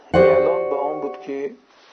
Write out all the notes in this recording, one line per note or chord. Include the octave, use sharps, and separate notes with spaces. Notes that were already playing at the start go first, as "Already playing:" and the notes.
F#4 G4 C5 D5 F#5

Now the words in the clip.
اعلان به آن بود که